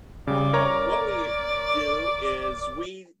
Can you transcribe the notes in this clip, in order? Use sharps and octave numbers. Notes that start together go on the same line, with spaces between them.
C#3 G3 D5
A#4 C#5 A#5